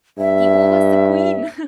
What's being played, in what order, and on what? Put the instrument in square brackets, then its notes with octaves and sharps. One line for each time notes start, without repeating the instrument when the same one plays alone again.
[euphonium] G2 [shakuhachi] E5